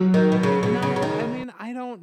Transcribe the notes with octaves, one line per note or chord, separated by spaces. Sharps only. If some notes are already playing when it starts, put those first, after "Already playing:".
Already playing: F#3
D#3
B2
C#3
B2
C#3
C#3
D#3